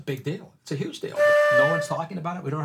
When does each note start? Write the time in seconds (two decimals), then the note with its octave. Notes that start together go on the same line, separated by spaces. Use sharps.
1.17 D5